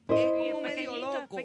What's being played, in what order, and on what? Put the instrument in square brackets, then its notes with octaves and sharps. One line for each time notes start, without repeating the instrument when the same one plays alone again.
[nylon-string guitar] E4 C5 D#5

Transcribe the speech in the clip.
es Sí, como es medio loco.